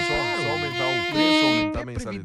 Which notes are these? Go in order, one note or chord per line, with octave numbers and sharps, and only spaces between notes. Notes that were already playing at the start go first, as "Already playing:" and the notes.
Already playing: F4
F4
D#4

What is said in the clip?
Só, só aumentar o preço, o aumentar a IP mensalidade.